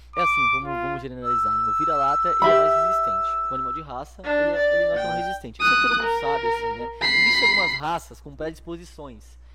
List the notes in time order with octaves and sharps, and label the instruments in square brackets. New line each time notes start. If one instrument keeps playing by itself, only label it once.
[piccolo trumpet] D6
F4
[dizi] E6
[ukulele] G4 E5 B5
[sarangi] D4
D5
G5
[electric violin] D#6 F#6
A#4
B5 C7